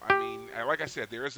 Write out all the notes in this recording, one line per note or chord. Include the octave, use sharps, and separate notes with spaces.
G4